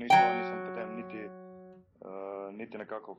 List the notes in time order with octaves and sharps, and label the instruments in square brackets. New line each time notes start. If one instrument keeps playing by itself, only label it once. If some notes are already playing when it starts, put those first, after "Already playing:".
[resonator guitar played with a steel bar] F#3 G5